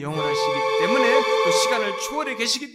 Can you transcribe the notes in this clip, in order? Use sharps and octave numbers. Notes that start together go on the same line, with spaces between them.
A4 C5 C#6 D6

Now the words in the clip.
영원하시기 때문에 또 시간을 초월해 계시기